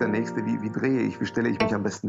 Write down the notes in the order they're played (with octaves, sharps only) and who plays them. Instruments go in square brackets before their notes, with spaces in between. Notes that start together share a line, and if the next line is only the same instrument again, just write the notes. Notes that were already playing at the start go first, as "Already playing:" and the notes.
Already playing: [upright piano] F3 A#3 D4 G4 A#4
[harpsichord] A3